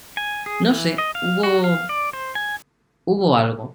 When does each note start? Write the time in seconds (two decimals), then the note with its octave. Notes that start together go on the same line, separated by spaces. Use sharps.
0.17 G#5
0.46 G#4
0.71 E3
0.98 D#5
1.15 F5
1.43 F#4
1.64 F5
1.89 D5
2.13 C5
2.35 G#5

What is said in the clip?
no sé, hubo, hubo algo.